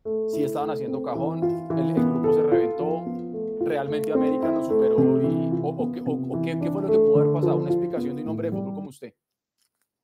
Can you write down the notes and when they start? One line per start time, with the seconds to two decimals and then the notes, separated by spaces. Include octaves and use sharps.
0.05 A3
0.33 E4
0.60 A3
0.88 C4
1.15 E3
1.42 F4
1.70 E3
1.97 B3
2.24 A4
2.52 F4
2.79 F3
3.06 B3
3.33 A3
3.61 F4
3.88 A3
4.15 C4
4.43 E4
4.70 A3
4.98 C3
5.24 E3
5.52 F4
5.79 B3
6.06 C3
6.33 E3
6.61 D4
6.88 A3
7.15 D3
7.43 F3
7.70 F4
7.97 B3
8.25 A2
8.52 G3